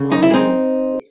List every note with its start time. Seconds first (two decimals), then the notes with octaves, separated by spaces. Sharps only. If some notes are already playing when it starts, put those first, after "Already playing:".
Already playing: C#3
0.11 F#2 D#4
0.23 E4
0.30 G#3 C4 D#4